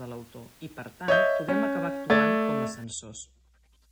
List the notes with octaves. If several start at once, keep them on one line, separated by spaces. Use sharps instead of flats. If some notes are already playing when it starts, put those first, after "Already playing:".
C#5 D#5 E5 G6
C#4
A3 D5 G#6 A6